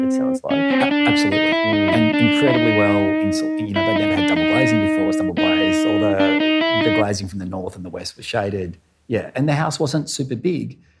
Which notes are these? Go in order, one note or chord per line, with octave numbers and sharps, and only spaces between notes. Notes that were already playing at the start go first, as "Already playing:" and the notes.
Already playing: C4
C#4
C4
C#4
D4
D#4
E4
D#4
E4
D#4
D4
E4
D#4
E4
D#4
D4
D#4
D#4
D4
D#4
E4
D#4